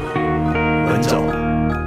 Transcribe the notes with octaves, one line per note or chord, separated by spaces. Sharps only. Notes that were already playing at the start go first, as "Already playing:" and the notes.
D#3 A#3 F#4
D#3 A#3 A#4
D#3 A#3
D#3 A#3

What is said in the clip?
温州，